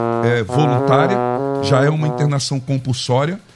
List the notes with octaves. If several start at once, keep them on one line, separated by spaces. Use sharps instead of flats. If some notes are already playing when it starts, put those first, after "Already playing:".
Already playing: A#2
B2
C#3
B2
C#3
B2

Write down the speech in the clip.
é, voluntária, já é uma internação compulsória.